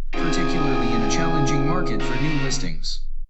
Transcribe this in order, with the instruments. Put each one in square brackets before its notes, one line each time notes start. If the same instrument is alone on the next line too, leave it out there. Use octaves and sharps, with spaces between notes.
[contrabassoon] E2 [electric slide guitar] C#3 C4 F4 [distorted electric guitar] G5 G#5 [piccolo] D#6
[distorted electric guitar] F#4 A#4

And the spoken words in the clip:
particularly in a challenging market for new listings.